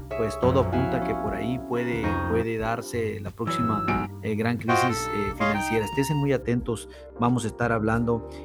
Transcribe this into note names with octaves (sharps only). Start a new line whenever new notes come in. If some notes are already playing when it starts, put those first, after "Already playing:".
G#4 C#5 E5
A#1 F#2
B3 E4 F#4 E5 F5 G#5
C#4
A#3 B4
F2 D#4 C#6 G6 A#6 D#7
E3 F#3 E6
B1 G#3 D7
F4 F#4 C5 D#5 G5
A4
G#4 C#5 D#5 F5 C6
D#4 G5
A#5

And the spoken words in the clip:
pues todo apunta que por ahí puede, puede darse la próxima eh, gran crisis eh, financiera. Estén muy atentos, vamos a estar hablando